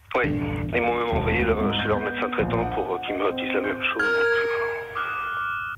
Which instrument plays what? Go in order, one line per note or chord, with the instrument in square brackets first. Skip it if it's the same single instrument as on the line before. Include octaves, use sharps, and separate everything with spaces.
[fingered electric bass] A#1 E2 G2 D3
[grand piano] E1
D2
G#2
G6
B3
A#1
F#5
D#5
C4
G6
[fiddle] A#4 [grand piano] F6 [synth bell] G#6
[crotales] D6 D#6 F6 F#6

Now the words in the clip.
Oui. Ils m'ont même envoyé leur- chez leur médecin traitant pour euh, qu'ils me disent la même chose. Donc,